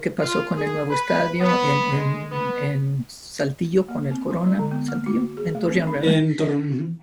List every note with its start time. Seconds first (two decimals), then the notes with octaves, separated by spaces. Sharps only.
0.21 F4
0.55 G#4
0.90 B4
1.40 B3
1.93 G#3
2.30 B3
3.88 A#3
4.11 C4
4.31 E4
4.47 G#3
4.59 D3
4.71 B3
4.88 A#3
5.06 F#4
5.37 G#4
5.55 A3
5.70 C4
5.87 D#4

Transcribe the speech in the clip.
que pasó con el nuevo estadio, en, en, en Saltillo con el Corona, Saltillo, en Torreón, ¿verdad? En Torreón.